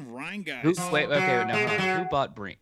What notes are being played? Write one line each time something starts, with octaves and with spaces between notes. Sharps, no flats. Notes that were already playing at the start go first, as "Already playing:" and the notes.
F3
F#3
G#3
G#3
F#3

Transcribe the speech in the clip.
Who, Rheingeist. wait, okay, wait, no, hold on. Who bought Brink?